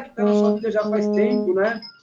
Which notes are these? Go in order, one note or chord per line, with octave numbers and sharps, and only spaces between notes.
G#3
G#3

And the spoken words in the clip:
que está na sua vida já faz tempo, né?